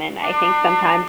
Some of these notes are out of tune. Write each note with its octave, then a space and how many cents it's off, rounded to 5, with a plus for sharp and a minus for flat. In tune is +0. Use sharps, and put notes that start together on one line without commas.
D4 +35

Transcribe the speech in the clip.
And I think sometimes